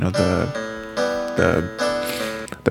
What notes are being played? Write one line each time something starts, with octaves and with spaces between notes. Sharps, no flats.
G3 D4 A4
A2
E3 G3 B3
A2
E3 B3 D4 A4
A2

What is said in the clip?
know, the the the